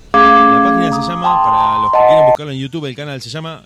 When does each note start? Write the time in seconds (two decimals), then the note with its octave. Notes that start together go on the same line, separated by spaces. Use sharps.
0.14 A3 C#4 G#4 F5 D6 G#6
0.92 A#5 D#6
1.24 G5 A5 C6
1.60 A#5 C6
1.93 D#5 F#5 A5